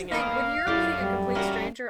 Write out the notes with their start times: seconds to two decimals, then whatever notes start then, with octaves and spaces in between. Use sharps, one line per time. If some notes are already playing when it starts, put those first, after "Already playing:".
0.12 F#2 A#3 B3 A#4 F5
0.67 F#2 A3 C#4 E4 G4 D5
0.97 G3
1.35 A#3 C#4 F#4 A#4 C#5 E5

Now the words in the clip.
the putting in all thing: the when effort. you're meeting a complete stranger